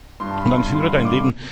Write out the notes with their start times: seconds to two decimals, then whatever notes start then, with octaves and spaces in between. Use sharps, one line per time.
0.20 G2 C6
0.30 A5
0.38 B5
0.45 G2
0.57 C6
0.69 D3
0.75 C6
0.93 G2 C6
1.05 D6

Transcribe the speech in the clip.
und dann führe dein Leben